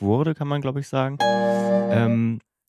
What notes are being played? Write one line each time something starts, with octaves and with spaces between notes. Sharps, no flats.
A#2 G3 D5 G#5